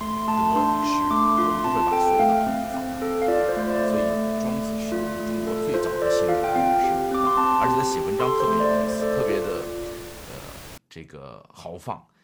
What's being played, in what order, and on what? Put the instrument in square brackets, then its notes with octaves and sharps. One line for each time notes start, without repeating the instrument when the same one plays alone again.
[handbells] A3 C6
A3 A5
D4 C6
D4 C6
A3 D6
F4 C6
C4 A5
A4 G5
A3 F5
C4
C4
A4
F5
F4 D5
C5
A3
D5
A3
D5
A3
A3
A3
F4
A3
A4
F4 C5
A4 D5
F4 F5
G5
C4 F5
G4
C4 D6
C6
C4 A5
G4
G4
A4 C6
C5
A3
D5
A3
C5
A4 D5
F4